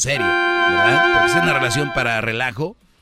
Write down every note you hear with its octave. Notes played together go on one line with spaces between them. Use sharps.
F4 G5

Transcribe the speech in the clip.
seria, ¿verdad? Porque si es una relación para relajo,